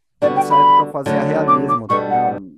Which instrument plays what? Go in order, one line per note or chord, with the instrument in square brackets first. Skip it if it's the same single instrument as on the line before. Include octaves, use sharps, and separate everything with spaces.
[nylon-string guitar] D3 G3 B3 F#4 [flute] D5
[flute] G5
B5
[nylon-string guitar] D2 D3 F#3
[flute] D6
D6
[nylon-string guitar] B2 G3 B3 D4 A4 [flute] C#6
[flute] F#5